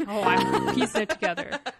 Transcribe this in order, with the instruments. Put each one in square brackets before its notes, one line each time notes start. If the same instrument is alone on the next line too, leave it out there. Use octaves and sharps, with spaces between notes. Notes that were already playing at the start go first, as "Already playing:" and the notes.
[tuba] C2 [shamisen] A#3 A#4 [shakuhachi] A#5